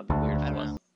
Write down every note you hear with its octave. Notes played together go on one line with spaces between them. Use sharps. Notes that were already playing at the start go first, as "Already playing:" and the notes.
D2